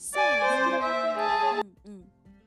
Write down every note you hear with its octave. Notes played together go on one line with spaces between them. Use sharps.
D5 G#5
C5
E5
G#4 A5